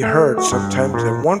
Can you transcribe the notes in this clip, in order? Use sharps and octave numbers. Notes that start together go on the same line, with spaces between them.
A3
F#4
G2
A#2